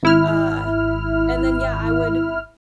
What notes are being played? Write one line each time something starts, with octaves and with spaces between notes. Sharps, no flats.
G#1 E4 F6